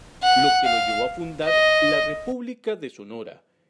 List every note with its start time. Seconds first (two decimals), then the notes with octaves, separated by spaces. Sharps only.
0.24 F#5
0.65 F5
1.45 D#5